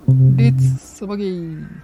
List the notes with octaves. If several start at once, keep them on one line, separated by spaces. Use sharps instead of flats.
C3